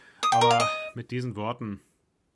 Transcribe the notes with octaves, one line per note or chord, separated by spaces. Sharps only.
D#6
G5
A#4
F5
D#5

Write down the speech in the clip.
Aber mit diesen Worten,